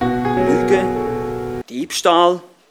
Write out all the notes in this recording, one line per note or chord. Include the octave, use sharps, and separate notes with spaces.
B2 F#4
G#4
F#3
A#4
F#3 G#4
A4
B2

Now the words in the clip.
Lüge, Diebstahl,